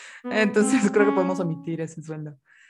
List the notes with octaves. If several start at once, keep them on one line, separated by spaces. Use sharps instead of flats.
B3
C4
C#4